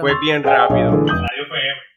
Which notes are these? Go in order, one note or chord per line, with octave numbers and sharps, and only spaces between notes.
C6 C#6 E6 A6 F7
G#4 C5 D#5 F5 G5 G#5
B1 A#2 D4 G#4 C#5 D#5
D3 E3 A3 D4 G#4
F1 D#6 G6 F#7